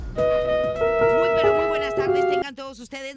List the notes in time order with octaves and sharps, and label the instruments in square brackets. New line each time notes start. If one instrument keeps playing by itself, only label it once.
[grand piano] B4 [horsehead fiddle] D#5
[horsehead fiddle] D#5
[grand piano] A#4 [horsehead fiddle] E5
[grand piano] A#4
G#4
G4
[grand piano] F#4 [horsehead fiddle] F5